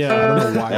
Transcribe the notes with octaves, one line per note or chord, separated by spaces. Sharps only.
A3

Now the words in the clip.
Yeah. I don't know why.